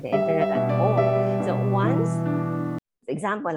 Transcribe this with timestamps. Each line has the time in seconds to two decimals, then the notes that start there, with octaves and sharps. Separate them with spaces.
0.12 G3 E5
0.41 E5
0.55 B2
0.69 D5
0.97 G3 E5
1.40 B2
1.83 E3
2.25 D4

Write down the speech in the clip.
the internet at home. So once, example,